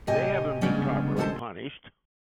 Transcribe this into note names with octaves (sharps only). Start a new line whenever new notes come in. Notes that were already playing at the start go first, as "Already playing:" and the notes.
A2 C3 G4 D#5 G#5
C#3 G3 G#3 B3 C#4 D4
D#2 G#3 G4 A4 C5 A5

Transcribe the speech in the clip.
They haven't been properly punished.